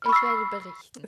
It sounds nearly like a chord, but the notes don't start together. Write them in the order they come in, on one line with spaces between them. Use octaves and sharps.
F6 B5 C#6 E6 C7